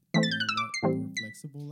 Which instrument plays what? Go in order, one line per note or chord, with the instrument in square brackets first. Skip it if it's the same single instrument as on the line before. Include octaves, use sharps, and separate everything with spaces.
[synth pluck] E3 A3 C4 B6
A6
G6
F#6
E6
D6
C7
A2 E3 G3 C4
B6